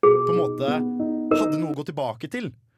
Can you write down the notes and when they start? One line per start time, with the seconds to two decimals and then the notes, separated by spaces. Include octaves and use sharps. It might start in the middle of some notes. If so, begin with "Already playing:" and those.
0.03 B2 G#4
0.35 D#4
0.68 B3
0.99 D#4
1.31 D#4 A#4